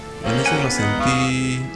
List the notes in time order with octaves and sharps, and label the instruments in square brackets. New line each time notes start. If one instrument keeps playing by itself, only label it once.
[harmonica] A#3 C4 C#4
[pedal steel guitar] F#5 G#5
B3
[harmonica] D#4 F#5
F5 C#6 D#6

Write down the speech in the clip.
en ese lo sentí,